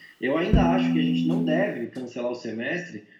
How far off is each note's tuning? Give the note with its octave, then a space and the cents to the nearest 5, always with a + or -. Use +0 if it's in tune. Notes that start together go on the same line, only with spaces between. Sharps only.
E3 +40 B3 +30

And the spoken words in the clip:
eu ainda acho que a gente não deve cancelar o semestre